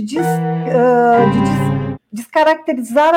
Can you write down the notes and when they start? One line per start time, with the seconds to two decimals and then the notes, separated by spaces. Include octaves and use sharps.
0.16 E3 A#4 F#5
1.14 G#1 C#3 G3 C4 G4 G5 B5